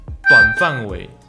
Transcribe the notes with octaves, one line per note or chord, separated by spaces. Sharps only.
G5